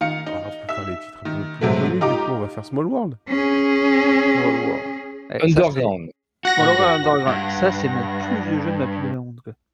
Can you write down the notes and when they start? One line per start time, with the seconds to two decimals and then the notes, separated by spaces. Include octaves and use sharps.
0.01 D#3 F5 C#7
0.26 D#4
0.69 E5 E6
1.25 D#3
1.61 G#2 C3 F#3 A3
2.01 D#4 F4 G4 D#5 A#5 D6
3.29 C#4 G#4
6.45 F#4 F#5 A#6
7.27 G2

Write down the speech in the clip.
On va faire les titres un peu plus connus, du coup, on va faire Small World. Small World. Underground. Small Underground. Ça, c'est mon plus vieux jeu de ma pile de la honte.